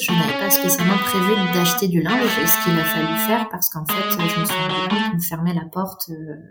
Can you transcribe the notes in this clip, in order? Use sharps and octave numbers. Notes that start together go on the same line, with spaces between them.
A3
C#4
A3
B3
A3
G#3
A3
G#3
G#3
F#3
F#3
A3